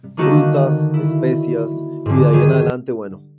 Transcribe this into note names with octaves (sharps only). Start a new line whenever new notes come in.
D3 D#3 A#3 D#4 F#4 A4
E4
G#2 D3
D#3 C#4 G#4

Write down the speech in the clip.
frutas, especias y de ahí en adelante, bueno,